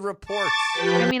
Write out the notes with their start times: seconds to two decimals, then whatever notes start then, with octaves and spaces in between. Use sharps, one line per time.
0.25 A5 C#6 D6 A6
0.70 F3 G4 B4 G6 B6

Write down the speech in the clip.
reports. I mean,